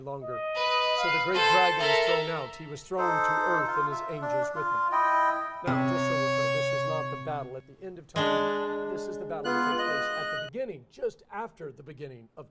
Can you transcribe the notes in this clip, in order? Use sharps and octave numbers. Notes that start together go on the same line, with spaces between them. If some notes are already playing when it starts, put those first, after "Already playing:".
D#5
B4
F5
A4 C5
A4 A#4 E5
D#4 A4 C5
F4
E5
D4
F4
E4 D#5 G5
C3 C#5
G#3 D4
B3 F4 F#6
D#5 F#6